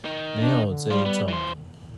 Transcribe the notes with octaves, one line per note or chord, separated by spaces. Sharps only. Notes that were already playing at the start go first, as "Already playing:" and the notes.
D#3 D#4
D4
D3
G3 F4 C5
B3
E3 C5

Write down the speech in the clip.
没有这一种。